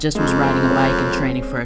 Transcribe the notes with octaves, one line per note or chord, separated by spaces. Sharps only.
F2 G#3
C4
C#4
C4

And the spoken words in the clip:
just was riding a bike and training for a